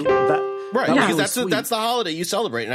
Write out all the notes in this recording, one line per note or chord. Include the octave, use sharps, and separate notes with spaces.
G4 C5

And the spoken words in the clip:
Like, that Right, that was because really that's the, that's the holiday you celebrate, and